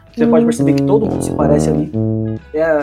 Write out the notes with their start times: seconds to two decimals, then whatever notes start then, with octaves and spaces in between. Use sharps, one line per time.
0.18 A#3
0.59 C#3
1.01 F1
1.39 D#2
1.94 A2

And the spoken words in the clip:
Você pode perceber que todo mundo se parece ali. É,